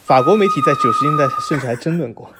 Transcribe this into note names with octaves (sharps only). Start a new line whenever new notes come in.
D#6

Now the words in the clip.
法国媒体在九十年代甚至还争论过，